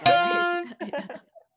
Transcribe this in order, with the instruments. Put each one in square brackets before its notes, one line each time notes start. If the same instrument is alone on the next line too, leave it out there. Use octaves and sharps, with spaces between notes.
[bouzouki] F4